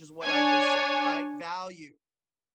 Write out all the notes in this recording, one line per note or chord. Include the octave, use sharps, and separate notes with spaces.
D4 C#5 G#5